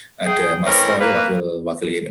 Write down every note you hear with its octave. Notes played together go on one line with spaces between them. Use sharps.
G#2 G#4 G5
E3 A3 C4 C#4 A#4 D#5
A#3 B4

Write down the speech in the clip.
ada Mas Roy wakil wakil